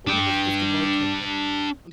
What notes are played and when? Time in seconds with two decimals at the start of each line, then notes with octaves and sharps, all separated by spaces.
0.07 D4 G5